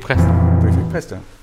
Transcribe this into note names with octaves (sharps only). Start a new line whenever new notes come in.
F2 A#2 E3